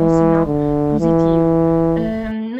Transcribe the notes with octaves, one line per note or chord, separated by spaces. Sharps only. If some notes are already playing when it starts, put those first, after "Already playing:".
Already playing: E3
D3
E3